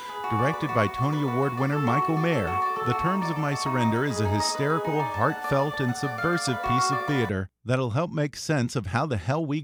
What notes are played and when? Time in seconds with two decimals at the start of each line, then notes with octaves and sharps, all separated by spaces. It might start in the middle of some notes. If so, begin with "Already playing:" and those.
Already playing: B4
0.09 G#4
0.24 F#4
0.39 D5
0.53 B4
0.69 F#4
0.83 F#4
0.98 D5
1.12 B4
1.28 F#4
1.42 F#4
1.57 D5
1.72 A4
1.87 F#4
2.02 F#4
2.17 D5
2.32 A4
2.47 F#4
2.62 D5
2.76 A4
2.91 F#4
3.06 D#4
3.22 D5
3.36 A4
3.51 F#4
3.66 D#4
3.81 D#5
3.96 B4
4.10 G#4
4.25 D#4
4.40 D#5
4.55 B4
4.70 G#4
4.85 D#4
4.99 D5
5.14 A5
5.29 F#5
5.44 D5
5.59 D5
5.74 A5
5.88 F#5
6.03 D5
6.18 F5
6.33 D5
6.48 B4
6.64 F#4
6.78 F5
6.92 D5
7.08 B4